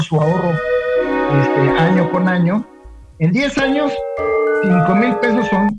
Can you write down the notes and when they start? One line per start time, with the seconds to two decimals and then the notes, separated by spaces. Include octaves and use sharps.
0.21 B4 D#5
0.99 C#4 D#4 F#4
3.61 A#4 C#5 G5
4.17 D4 A4 A#4 D#5 D6 C7
4.45 A5 F#6
4.70 F5 D#6 E6
4.96 G#4 A#4 D5 A5 G#6
5.38 A5 A6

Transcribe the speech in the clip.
su ahorro este año con año, en 10 años, 5 mil pesos son,